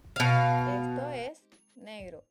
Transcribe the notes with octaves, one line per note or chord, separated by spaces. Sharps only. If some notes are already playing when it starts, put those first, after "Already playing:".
B2 F5